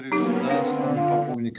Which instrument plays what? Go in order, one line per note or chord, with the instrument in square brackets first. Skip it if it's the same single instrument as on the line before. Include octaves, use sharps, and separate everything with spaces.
[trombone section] F#3 [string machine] A#3 B3 C#4 [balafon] D#4 G4
[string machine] D3 [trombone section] B3 C4 [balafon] D4 F5
[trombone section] F4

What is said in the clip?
ревю, да, с вами полковник